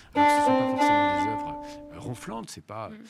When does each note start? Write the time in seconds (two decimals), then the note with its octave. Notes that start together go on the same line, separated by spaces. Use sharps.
0.16 D4
0.47 C4
0.77 D4